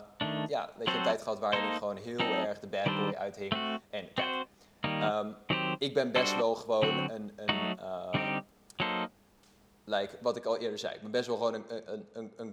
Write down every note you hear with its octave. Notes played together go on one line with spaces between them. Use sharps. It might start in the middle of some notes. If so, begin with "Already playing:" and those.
D#3 A3 D4
F#3 C4 F#4 A4 C5
A#3 D#4 A4 C5
F#3 C4 D#4 A4
D#3 G3 D4 A4 C5
A3 C4 F#4
C4 F#4 C5
D#3 G3 A#3 D#4
D#3 F#3 C4 G4 C5
G3 D4 F#4 A4 C5
D3 F#3 C4 F#4
F#3 A3 D#4 F#4
D3 G3 C4 D#4 G4
F#3 A#3 D#4 A4 C5